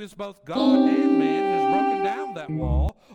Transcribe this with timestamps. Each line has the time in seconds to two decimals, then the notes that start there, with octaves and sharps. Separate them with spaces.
0.55 C4 C#4 D#4
0.74 G4
2.48 D#3
2.62 C#2